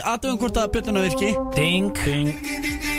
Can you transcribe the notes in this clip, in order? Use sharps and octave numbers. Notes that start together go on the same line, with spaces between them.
G3
G#3
B3
C4
D4
C#4